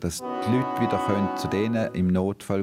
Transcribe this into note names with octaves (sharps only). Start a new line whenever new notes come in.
B2 D#3 B3 C#4 E4 F#4